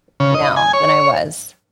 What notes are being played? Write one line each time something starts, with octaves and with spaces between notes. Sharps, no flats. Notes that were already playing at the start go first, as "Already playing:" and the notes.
C#3
D#5
G#5
C#5